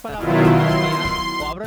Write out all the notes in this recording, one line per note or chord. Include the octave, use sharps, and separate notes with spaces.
B2 D#3 F#3 E4 F4
C6